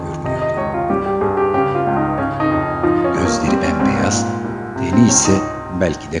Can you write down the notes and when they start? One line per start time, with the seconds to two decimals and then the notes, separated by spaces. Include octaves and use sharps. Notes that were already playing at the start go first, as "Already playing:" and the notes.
Already playing: F2 D#3
0.24 C3 D#5
0.42 D#5
0.57 C#2 C#5
0.74 F4
0.90 G3 G4
1.06 G4
1.21 G2 G#4
1.37 G4
1.54 C#3 G4
1.75 F4
1.87 C#2
1.96 D#4
2.18 C#3 C#4
2.40 D#4
2.51 F2
2.83 F3 D#4
3.04 C#4
3.15 G2
3.25 A#3
3.47 G3 C4
3.63 C#4
3.80 G#2 C4
3.96 A#3
4.12 A#2
4.45 C2
4.76 C3
4.93 C4
5.08 C#2 C#4
5.25 D#4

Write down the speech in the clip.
görünüyordu. Gözleri bembeyaz, teni ise belki de